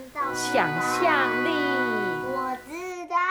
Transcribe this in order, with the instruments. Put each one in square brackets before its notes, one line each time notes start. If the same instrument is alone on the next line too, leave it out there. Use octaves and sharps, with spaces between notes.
[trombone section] B2 D#4 F#4 [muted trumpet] B4